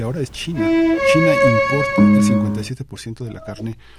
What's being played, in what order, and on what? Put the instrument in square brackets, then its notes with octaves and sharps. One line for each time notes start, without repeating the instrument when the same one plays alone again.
[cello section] E4
C#5
[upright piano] G#2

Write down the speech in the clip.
ahora es China. China importa el 57% de la carne